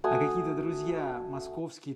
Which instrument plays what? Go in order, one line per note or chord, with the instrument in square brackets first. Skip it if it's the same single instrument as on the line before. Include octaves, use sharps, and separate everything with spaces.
[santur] A3 F#4 G#5 D#6